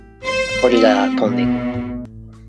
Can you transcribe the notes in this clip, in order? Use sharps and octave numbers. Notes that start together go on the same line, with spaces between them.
C5
C4
B2